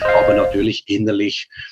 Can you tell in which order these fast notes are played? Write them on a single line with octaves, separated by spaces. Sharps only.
D#5 C5 F5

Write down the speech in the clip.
Aber natürlich innerlich